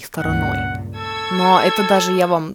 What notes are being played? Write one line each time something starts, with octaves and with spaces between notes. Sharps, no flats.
C#2 G2 A#2 F#5
A4 C#6 E6 G#6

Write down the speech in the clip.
стороной. Но это даже я вам